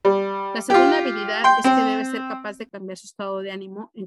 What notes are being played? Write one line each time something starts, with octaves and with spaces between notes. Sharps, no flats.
G3
F4 G4
G5 C6
C4